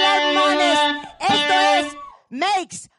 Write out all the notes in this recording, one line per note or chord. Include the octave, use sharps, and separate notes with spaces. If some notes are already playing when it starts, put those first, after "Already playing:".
Already playing: D4
D4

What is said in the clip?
las Manes. Esto es Makes